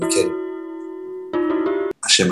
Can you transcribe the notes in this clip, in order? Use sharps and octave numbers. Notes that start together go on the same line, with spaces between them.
E4 F#4
D#4 F4
E4 F#4
F4 G4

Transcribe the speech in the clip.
lequel Hachem